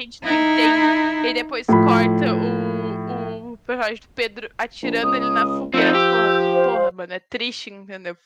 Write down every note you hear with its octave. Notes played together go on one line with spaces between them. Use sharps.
D#4 E4
A2 F3 B5
A#1
C#2 D#6
F3 C4 D#4 E6 G6
G4
C5 F5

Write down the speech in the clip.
gente não entende. E aí depois corta o, o personagem do Pedro atirando ele na fogueira. Tu porra, porra, mano, é triste, entendeu?